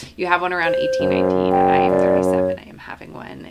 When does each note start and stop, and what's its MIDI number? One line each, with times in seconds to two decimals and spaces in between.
0.65 1.29 72
1.01 2.51 42
1.51 1.87 79
1.90 2.18 74
2.25 2.53 73